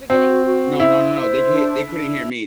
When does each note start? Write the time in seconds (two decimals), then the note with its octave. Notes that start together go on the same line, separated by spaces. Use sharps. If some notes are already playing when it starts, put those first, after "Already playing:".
0.09 C4 F#4
0.45 F#4
0.80 E4 C5
1.15 C5
1.51 D4
1.86 D4